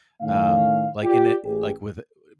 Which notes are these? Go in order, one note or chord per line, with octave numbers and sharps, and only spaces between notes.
A2 D#3 A3 C#4 F5
F4 G4 D5
A1 G4 G#4